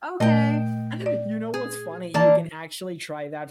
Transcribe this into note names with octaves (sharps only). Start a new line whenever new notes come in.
A#2 A3 D#5 G5
D5
G#4
E3 A#3 D5 A5